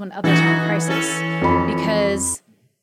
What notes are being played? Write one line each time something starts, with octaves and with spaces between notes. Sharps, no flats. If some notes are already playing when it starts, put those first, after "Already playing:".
E3 D#4 F#4 A4
C#4 A4
F2 B5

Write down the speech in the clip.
when others are in crisis? Because